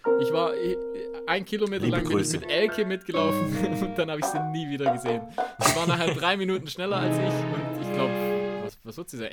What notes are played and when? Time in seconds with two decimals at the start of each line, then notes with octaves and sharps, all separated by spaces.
0.04 C4 A#4 A#5 F6
1.80 A#2 D#3
2.42 A3 F4 B4
2.68 F6 G6
3.14 G#2 G3 C#5
3.54 A#3
4.22 F#3 G3 G4
4.35 F#4
4.86 F#4 F5
5.06 A#3 A4
5.38 F5 F#5
5.61 C#5 E5 G5
6.88 C3 E3 G#3 D#4 A4
7.76 G3 F4 G#4